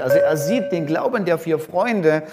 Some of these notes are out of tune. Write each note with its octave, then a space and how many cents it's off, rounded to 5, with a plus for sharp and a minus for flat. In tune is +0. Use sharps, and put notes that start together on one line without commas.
C#5 +35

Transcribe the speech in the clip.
Also er sieht den Glauben der vier Freunde